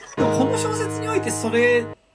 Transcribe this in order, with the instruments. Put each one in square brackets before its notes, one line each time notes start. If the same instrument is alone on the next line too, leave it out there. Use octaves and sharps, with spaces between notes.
[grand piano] G#2 D#3 G#3 A#4